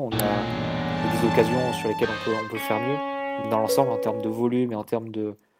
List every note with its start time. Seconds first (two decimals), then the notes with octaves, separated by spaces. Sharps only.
0.12 B1 A#2 F#3 G#3 A3 C#4
0.44 E2 G2 D4
0.84 A5
2.03 C5 C#5 D#5 G6
2.56 C#4
3.69 B4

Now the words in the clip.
On a des occasions sur lesquelles on peut, on peut faire mieux. Mais dans l'ensemble, en termes de volume et en termes de